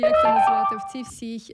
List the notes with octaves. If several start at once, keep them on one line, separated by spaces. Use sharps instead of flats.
D#5
E6
A5
G5
D6